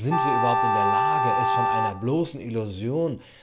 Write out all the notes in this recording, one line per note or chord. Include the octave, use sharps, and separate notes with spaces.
G4 A5